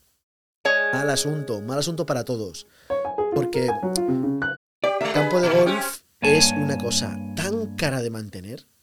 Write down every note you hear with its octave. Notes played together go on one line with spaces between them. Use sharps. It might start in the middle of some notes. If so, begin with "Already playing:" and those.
G#3 C#5 G#5
C#5
G#5
G#4
F4
A#4
G#5
F#3
F4
C3
C#3
F#6
G4 D5
G#3 A3 E5
D4 G#4 B4
A#2 D#3
C4 C#4 G4
G2 A#3 C#5 G#5 A5